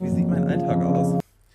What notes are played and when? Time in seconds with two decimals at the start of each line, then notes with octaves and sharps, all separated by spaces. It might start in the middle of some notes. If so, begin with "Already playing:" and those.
Already playing: F#1 F#3
0.12 F2
0.31 C#3
0.50 F3
0.70 F2
0.89 C#3